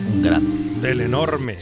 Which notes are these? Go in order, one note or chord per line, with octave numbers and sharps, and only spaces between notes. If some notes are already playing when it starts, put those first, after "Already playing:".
Already playing: A#2 G3
D4
D#4
F2 D3 F3 G#3 F#4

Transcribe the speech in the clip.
un grande. Del enorme.